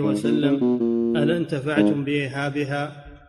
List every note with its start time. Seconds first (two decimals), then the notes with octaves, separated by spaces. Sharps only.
0.03 G#2
0.23 A#2
0.42 C#3
0.61 B2
0.80 A#2
1.76 G#2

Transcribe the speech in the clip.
وسلم ألا انتفعتم بإيهابها؟